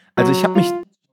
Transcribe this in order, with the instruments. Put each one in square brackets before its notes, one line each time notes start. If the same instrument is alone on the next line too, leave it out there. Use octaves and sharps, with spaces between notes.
[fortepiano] F#3
F4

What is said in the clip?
Also ich habe mich